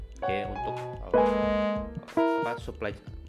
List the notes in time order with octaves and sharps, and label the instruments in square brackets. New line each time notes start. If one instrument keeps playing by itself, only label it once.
[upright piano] C#5 F#5
[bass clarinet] B2 [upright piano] G#5
[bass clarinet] G#3 [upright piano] A#3 A4 D#5 [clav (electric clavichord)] B4 G#5
[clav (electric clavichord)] E4 [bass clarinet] A#4